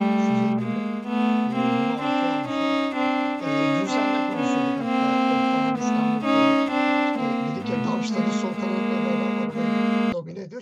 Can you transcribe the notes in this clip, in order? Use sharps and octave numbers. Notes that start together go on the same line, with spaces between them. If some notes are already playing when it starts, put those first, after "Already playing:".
Already playing: G3 A3
G#3 A#3
A3 B3
A#3 C4
C4 D4
C#4 D#4
C4 D4
C#4 D#4
C4 D4
B3 C#4
A#3 C4
A3 B3
C#4 D#4
C4 D4
A#3 C4
A3 B3
G#3 A#3
G#3 A#3
G#3 A#3